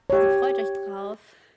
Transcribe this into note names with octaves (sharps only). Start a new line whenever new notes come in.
G4 C#5